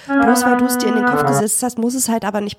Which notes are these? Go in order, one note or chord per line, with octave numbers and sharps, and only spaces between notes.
C#4
A#3
B3
B3
D3
C#3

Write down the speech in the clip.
bloß weil du es dir in den Kopf gesetzt hast, muss es halt aber nicht